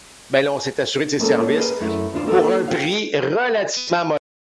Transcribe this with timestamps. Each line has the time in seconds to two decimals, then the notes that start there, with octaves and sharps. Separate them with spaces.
1.20 G#3 A#3 C#4 F4 A4
1.56 G#4 A#4 B4 D#5
1.81 F#2 A3 E4
2.13 D#2 D4 F4 C5
2.27 A#3 D#4 A4 A#4
2.68 F5 G5